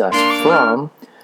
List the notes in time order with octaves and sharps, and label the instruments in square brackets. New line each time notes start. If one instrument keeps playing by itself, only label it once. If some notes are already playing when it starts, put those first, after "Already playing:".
[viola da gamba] A#3 D4 [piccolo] C6
[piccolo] D6
F6